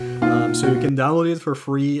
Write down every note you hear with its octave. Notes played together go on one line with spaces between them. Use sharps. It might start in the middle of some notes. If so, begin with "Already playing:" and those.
Already playing: B2 F#4
A#3 D#4 F4
B2 F#4